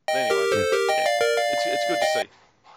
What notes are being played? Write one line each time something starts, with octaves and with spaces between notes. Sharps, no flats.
D#5 G5
G4 A#4
A4 C5
G4 A#4
D#5 G5
D5 F5
A#4 D5
D5 F5
D#5 G5